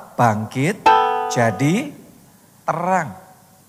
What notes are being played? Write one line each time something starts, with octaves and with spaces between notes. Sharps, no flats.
B3 A4 G5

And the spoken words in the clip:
bangkit jadi terang.